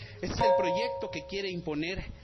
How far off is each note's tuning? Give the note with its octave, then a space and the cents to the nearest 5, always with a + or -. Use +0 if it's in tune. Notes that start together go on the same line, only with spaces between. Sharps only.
C#5 -30 F5 +0 A#5 +0